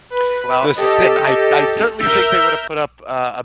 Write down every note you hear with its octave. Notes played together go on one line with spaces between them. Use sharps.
B4
G4 A4 D#5
A#4 E5 E6 G6